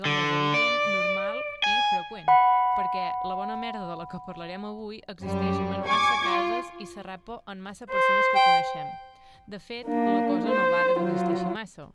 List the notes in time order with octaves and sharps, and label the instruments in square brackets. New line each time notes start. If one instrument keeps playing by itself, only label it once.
[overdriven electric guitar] D3
D5
G#5
[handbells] F#5 B5
[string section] F#2 G3
G#5 C#6 D6 G#6
F4
[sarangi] C5
[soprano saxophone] G5
[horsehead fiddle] A#3 D4
C5
F#3 F4